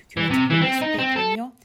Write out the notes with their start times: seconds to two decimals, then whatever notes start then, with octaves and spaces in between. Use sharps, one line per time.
0.17 E3
0.31 C3
0.50 E3
0.61 C4
0.82 D#4
0.98 C4
1.16 A4